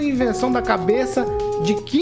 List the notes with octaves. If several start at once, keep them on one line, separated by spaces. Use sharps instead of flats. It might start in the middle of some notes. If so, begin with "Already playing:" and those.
F#4
G#4
G4
G4
G#4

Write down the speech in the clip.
invenção da cabeça de Kim,